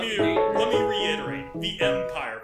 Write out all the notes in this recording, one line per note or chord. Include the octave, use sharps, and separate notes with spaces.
A2 E4 G#4
A4 C#5
G#3
A4 C#5
A2 G#4 B4
G#3
C#3
E3 G#3
C#3 B4 D#5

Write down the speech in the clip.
me dangerous. let me reiterate: the Empire,